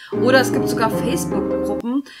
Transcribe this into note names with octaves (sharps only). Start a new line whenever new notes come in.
A#2 G#3 D4 G4
F4
G4
G#4
D2 C3 D#3 G#3
D#2 D3 F3 C4
D#2 D#3 G3 C4 G#4
C5